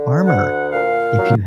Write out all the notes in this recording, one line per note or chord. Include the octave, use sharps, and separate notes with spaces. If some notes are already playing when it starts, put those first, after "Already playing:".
Already playing: D3
D2 F#5
A#2 F5
F#3